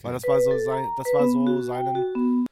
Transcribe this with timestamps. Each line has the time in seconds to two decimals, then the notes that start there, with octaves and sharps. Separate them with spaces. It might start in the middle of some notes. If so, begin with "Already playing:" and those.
0.24 B4
0.51 A4
0.72 A#5
1.05 B4
1.19 B3
1.47 F#4
1.75 G5
1.95 F#4
2.15 B3